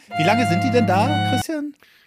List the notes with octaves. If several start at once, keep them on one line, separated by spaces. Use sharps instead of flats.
G#2 F3 F5
F#5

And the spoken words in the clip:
Wie lange sind die denn da, Christian?